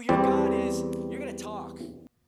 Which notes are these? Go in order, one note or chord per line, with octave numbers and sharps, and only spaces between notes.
E2 G3 C4